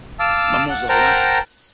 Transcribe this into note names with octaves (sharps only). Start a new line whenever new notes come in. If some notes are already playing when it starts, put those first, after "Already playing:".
F5 A5 D6 E6
F#5
A#4 C5 F#5 G5 A5 A#5